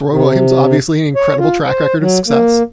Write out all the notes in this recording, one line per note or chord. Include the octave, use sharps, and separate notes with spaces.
C3
C#5
F4
C5
F#3
A#3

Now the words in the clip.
Roy Williams, obviously, an incredible track record of success.